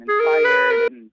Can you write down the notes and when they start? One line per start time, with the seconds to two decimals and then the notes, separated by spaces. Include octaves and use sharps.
0.08 G#4
0.20 A#4
0.44 B4
0.71 A#4